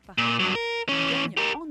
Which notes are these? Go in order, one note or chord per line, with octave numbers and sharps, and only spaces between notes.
A#2
G2 F#3
A#4
E3 C#4
G4 A#4